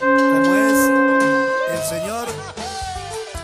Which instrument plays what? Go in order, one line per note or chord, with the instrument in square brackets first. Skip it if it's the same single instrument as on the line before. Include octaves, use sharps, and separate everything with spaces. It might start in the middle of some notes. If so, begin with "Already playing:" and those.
[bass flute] C#4 [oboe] C5